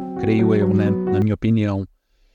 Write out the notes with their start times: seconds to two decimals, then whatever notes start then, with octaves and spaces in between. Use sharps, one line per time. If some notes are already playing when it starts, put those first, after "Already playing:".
Already playing: F#3 C4
0.16 F#4
0.39 F#3
0.62 F#3
0.85 B3
1.07 F#4